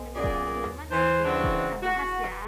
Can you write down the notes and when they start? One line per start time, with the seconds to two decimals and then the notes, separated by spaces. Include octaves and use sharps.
0.15 F#2 A#2 G#4 D5
0.91 E3 C5
1.24 C#3 E3 C4 D4 F#4
1.82 F#4